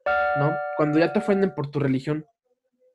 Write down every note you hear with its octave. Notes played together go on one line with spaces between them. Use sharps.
D5 F#5 F6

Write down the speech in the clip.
¿no? Cuando ya te ofenden por tu religión,